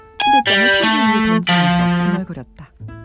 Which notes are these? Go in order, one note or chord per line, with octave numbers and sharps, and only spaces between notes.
G#5
G3
A3
F3